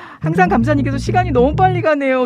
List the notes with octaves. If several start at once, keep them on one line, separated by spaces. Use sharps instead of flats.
D#3
F3
A#1 G#3
A#2
A#1 A#3
A#1 A#3
A#2 G#3
C2
C2 F3
A#2 D#3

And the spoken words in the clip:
항상 감사님께서 시간이 너무 빨리 가네요.